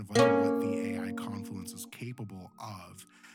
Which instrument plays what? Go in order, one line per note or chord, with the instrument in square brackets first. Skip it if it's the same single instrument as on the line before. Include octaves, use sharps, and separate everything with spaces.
[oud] A#3 C#4